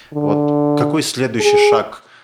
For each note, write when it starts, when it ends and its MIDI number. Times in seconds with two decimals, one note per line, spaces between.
0.13 0.95 50
1.40 1.77 68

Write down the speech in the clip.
Вот какой следующий шаг–